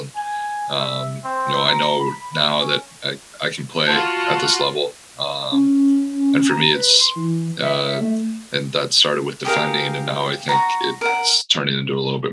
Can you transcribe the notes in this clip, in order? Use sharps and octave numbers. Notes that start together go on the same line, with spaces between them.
G#5
E5
C4
A#5
B5
C#4
F4 F#4 F#5 A5
C#4
A#5
B4
C6
E3
E5
A3
G4 G#4 A#4 F5
F#4 A#5
A#4 F#5